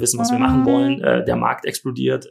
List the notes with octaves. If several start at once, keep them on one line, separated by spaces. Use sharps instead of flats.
A#3
B3
C4
C#4